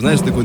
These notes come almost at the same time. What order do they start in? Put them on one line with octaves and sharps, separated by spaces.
G#3 D3 G3 F3